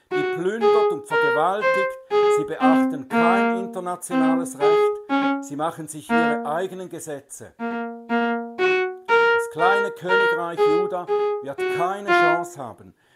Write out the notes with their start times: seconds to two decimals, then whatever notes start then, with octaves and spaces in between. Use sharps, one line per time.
0.12 F#4
0.62 G#4
1.11 A#4
1.62 C5
2.11 G#4
2.60 C4
3.11 A#3
4.11 C4
4.60 G#4
5.10 C#4
6.10 A#3
7.60 A#3
8.10 A#3
8.59 F#4
9.09 A#4
9.59 A#4
10.09 A#4
10.58 G#4
11.08 G#4
11.59 F#4
12.08 F4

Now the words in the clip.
die plündert und vergewaltigt, sie beachten kein internationales Recht, sie machen sich ihre eigenen Gesetze. Das kleine Königreich Juda wird keine Chance haben,